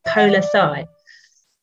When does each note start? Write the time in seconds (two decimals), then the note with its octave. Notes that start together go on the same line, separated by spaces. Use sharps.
0.05 E5
0.16 F#5
0.27 D5